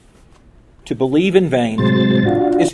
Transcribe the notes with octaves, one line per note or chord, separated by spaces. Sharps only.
A2 C3 F#3 G#3 C5 A6
D4 F4 F#4